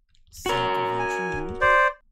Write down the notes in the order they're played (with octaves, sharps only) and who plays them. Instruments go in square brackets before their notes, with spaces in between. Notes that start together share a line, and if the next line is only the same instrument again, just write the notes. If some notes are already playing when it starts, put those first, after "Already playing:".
[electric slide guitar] F#4 A#4
[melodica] G#5
C5 D5